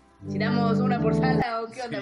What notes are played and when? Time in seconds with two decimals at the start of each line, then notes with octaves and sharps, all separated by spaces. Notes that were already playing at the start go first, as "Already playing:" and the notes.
0.22 G2 D3 G3
0.94 E2 D3 A3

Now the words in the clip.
si damos una por sala o qué onda, Sí.